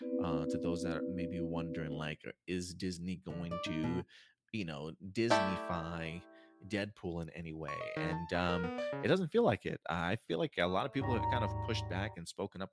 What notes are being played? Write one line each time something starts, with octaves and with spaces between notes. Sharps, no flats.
B3 C4 E4 B4 D5
D3
D5
D#4
B2
A3 E4 G4 D5
C#6
D#5
D#3
A5
F2
A#4
B3
D5
C#3
A3
D#2 G#2 F#3 G3 A#5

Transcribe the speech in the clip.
uh, to those that may be wondering, like, is Disney going to, you know, Disneyfy Deadpool in any way. And um, it doesn't feel like it. I feel like a lot of people have kind of pushed back and spoken up